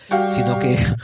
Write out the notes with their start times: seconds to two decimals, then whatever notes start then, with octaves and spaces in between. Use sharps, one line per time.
0.11 G3 F#4 G4 F5